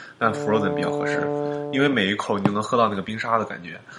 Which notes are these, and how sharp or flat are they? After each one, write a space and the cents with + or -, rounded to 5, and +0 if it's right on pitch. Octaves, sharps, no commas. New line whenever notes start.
D3 -10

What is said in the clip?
那 Frozen 比较合适，因为每一口你就能喝到那个冰沙的感觉。